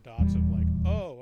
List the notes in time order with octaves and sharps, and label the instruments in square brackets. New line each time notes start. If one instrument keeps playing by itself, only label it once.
[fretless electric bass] D#1 E2 G3